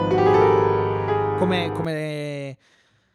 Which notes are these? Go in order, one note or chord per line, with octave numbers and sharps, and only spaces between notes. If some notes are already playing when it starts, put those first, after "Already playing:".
Already playing: G#1 G#2 F3 B4
F#4
G4
G#4
A4
A#4
G#4